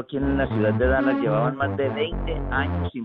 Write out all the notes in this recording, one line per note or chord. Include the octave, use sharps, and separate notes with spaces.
C2
A2
C#2
C#4
D3
G2
A2
F#1
F2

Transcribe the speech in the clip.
aquí en la ciudad de Dallas llevaban más de 20 años sin